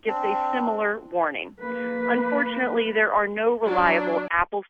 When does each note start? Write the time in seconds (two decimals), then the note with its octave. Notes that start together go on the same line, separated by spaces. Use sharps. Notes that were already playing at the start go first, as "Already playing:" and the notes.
0.08 C4 D4
1.60 A#3 B4
3.64 F#3 D4